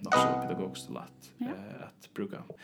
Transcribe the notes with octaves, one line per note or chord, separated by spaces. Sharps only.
C2 B3 D#5 F#5